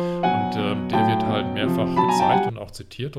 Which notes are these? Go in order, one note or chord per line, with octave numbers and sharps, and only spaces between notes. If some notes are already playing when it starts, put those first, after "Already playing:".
Already playing: F3 C5
B2 F#3 F#5 G#5
B2 F#3
A2 F#3 G5 A5
B2 F#3
C3 F3
B2 F#3 A5 B5
G#5 A#5
G5 A5
G3 F#5 G#5